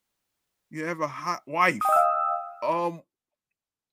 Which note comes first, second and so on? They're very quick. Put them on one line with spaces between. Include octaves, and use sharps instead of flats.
D#6 G5 D#5 E6 F5